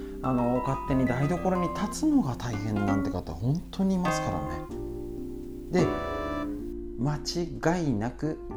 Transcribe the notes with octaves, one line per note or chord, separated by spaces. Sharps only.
E6
A#5
B5
D#6
D#5
B6
D#6
D5
C6
A#3
D4
F4
C#4
D#3 C5
D2 G#2 D3 E4 F#4 B4 C#5 D5